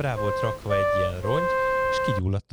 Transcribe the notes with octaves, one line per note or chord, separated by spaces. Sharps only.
C5
D5
C5